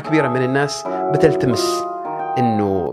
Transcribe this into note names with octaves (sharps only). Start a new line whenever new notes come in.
G#4 A4 E5
F#2 E4
F4 D#5
D#3
G5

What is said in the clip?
كبيرة من الناس بتلتمس إنه